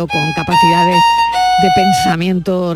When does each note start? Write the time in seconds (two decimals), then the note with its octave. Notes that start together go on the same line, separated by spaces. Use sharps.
0.10 G#5
0.51 A#5
0.91 A#5
1.32 F#5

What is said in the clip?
o con capacidades de pensamiento